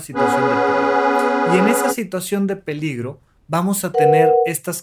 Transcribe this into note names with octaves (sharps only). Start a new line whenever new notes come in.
B3 C#4 G#4 B4
A#4 B4 F#5